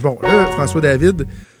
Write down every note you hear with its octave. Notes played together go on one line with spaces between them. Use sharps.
F#2 F#4 C#5 F#5 A#5 C#6
G#2
F#2
F2
F#2
G#2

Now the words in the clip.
Bon, là, François David,